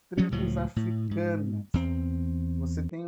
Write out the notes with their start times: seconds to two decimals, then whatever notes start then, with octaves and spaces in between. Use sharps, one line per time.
0.18 F3 F#3 C#4
0.31 C#2 A2 F3 F#3
0.76 A2
1.11 G#2
1.74 E2 C4